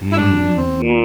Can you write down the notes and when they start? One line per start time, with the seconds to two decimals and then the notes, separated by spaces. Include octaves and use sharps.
0.12 E4
0.17 A2 G3 D4
0.58 C4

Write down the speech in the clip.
う